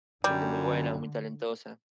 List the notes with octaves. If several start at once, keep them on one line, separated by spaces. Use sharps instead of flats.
F#2 D3 G3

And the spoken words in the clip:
gente muy buena, muy talentosa.